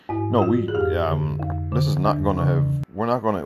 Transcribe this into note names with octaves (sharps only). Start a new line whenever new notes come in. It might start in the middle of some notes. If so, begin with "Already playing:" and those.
G#2 E4
F4
E3 F#4
G#4
F2 G4
D3
F2
D3
E2
C#3 E3